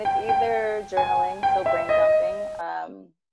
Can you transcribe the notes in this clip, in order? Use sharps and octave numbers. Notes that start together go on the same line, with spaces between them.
G5
G5
G#5
G5
E5
D#5